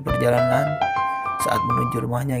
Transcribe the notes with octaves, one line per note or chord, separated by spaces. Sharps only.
D5
E5
F5
E5
G5
C6
D6
C6
C6
D6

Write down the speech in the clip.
perjalanan saat menuju rumahnya